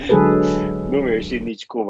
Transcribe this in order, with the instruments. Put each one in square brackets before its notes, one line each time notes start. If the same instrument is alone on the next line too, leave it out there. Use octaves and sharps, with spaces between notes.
[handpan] D3 F#3 G#3 G#4 A4 B4